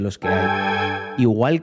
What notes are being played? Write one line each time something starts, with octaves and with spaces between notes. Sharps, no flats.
G2 A4 G5 G#5 G#6